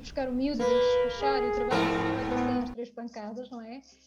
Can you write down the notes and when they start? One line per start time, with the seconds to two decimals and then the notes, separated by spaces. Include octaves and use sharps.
0.60 A#3 B4
1.20 G#4
1.71 G#2 F3 C4 A#4
2.27 B3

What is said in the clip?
buscar o miúdo tem que se despachar e o trabalho já ser feito assim às três pancadas, não é?